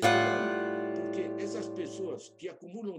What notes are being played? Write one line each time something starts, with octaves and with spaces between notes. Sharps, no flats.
A2 G3 F4 F#5